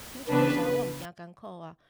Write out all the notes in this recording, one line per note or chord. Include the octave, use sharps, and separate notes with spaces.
C#3 E3 B3 D4 B4